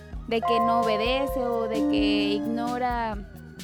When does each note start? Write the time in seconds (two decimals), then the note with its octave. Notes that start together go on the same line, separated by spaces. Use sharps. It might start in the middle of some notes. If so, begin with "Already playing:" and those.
0.43 C5 F5 C6
1.73 D4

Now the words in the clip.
de que no obedece o de que ignora